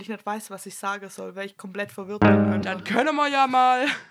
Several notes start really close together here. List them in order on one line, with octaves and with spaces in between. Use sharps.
G#2 G#3 G3